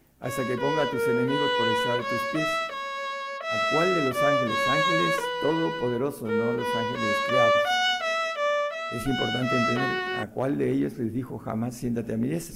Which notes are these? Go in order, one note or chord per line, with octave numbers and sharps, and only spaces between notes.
C#5
B4
A#4
B4
C#5
E5
C#5
E5
D5
C#5
B4
A#4
B4
C#5
D5
F#5
E5
D5
E5
F#5
E5
F#4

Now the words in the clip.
hasta que ponga a tus enemigos por estrado de tus pies? ¿A cuál de los ángeles? Ángeles todopoderosos, no los ángeles creados. Es importante entender a cuál de ellos les dijo jamás siéntate a mi diestra.